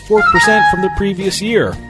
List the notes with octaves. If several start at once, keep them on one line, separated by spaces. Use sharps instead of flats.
F5
E6
A#5
G#5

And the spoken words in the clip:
4% from the previous year.